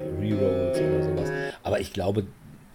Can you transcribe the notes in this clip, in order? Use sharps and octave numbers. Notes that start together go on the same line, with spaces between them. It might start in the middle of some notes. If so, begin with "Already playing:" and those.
Already playing: D#3 F#3 C5
C3
D#3 F#3
C#3